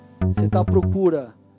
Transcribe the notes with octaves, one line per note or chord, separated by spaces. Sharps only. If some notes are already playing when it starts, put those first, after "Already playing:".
F#2
G#2
G#2
F#2
F#2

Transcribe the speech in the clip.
você está à procura